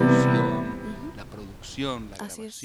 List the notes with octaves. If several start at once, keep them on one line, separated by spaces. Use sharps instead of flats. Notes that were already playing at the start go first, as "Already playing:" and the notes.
Already playing: C3 E3 G3 B3